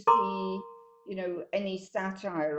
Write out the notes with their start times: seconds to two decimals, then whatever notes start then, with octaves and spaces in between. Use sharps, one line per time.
0.07 A#4 A#5 C6 D6